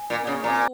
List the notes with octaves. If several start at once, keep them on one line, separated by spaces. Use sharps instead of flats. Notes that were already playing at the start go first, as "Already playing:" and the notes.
Already playing: G#5
A#2
C#3
A#2 A#5
G#5